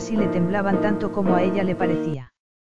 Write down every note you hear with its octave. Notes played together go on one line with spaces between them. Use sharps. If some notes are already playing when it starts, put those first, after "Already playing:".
Already playing: A2 F3 A#3 D#4
A2 F3 A#3 D#4
A2 F3 A#3 D#4
A2 F3 A#3 D#4
D#3 A#3 D#4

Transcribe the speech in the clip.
si le temblaban tanto como a ella le parecía.